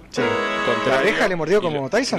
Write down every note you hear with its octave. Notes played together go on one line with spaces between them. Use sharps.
G#3 B3 E4 A#4 C#5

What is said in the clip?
Sí. Contrario, ¿La oreja le mordió como lo- Tyson?